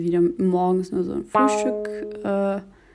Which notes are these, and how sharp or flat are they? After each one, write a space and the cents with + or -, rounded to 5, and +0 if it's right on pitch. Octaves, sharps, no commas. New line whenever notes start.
G#3 +20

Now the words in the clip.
wieder morgens nur so ein Frühstück, äh,